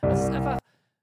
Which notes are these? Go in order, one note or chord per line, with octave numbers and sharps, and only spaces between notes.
C2 D5